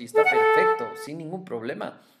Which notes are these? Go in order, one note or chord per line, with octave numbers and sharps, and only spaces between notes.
A4
F#5
A4